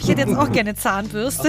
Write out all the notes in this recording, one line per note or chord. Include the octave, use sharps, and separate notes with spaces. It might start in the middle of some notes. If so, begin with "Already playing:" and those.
B2 G3
B3
B3
A2 B3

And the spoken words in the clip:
Ich hätte jetzt auch gerne Zahnbürste.